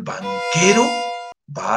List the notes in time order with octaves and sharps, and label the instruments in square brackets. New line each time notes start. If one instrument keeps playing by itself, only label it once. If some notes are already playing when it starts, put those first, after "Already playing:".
[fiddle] B4 [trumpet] F5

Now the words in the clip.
banquero va